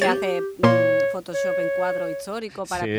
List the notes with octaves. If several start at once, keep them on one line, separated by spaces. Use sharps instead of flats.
G4 C#5 A6
A#2 A#3 C#5 C6
C#5